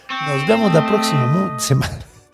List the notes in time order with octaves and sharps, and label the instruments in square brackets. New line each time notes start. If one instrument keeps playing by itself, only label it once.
[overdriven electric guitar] C4 [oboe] C#6
[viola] A3 [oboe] D#5